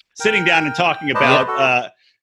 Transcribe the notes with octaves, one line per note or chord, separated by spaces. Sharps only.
A#4 G5
G5
B4 C5 D5 D#5 A5
F#4 A4